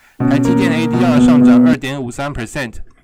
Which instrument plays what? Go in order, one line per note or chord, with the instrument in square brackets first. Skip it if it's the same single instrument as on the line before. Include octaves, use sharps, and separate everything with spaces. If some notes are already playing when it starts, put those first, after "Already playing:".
[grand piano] B2 [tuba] C#4
[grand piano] A#3
A#3
[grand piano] B2 [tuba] B3
[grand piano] B2
B2